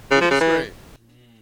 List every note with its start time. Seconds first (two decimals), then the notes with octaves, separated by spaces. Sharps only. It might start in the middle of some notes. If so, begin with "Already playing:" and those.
0.11 C#3
0.21 F3
0.31 C#3
0.41 E3